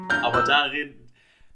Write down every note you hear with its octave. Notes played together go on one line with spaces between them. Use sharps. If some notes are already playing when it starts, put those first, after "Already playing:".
Already playing: F#3
F6 G6
E6 F#6